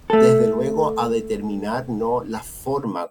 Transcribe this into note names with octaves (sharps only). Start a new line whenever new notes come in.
A3 A4